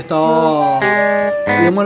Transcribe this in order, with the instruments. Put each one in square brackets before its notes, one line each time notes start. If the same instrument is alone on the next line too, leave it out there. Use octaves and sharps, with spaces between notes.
[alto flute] A#3
G5
[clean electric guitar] G#3 [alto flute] G4
[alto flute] D5
[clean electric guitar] G#2 B3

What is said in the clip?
estaba, digamos,